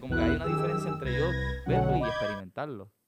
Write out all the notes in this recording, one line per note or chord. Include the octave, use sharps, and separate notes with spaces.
B1 E2 B3 E4 F#6
F#2 D#3 G4 G#4 E6
C2 B4 G#6 A#6
B1 B2 D3 F#3 C#4 F#5
D#5 B5 D6 G6 G#6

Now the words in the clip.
Como que hay una diferencia entre yo verlo y experimentarlo.